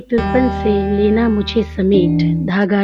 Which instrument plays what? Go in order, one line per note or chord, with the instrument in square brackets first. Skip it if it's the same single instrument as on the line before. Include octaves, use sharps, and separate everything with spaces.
[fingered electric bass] D#2 [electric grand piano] G3
[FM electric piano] E3 D4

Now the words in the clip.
तुरपन से लेना मुझे समेट धागा